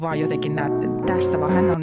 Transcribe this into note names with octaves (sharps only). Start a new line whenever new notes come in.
B2 A3 D#4 F#4
B2 A3 D#4 F#4
F#2 F#3 C4
F#2 F#3 C4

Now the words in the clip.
vaan jotenkin nää, tässä, vaan hän on